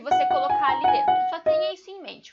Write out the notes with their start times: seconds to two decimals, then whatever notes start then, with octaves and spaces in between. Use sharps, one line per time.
0.11 F#5
0.31 F#5
0.50 G#5
0.68 A#5
0.84 F#5
0.88 G#5
1.08 F#5
1.46 D#5